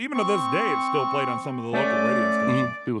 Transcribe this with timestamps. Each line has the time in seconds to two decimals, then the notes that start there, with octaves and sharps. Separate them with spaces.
0.14 C4 C#6
1.73 A3 C#4 D5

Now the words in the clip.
Even to this day, it's still played on some of the local radio stations, People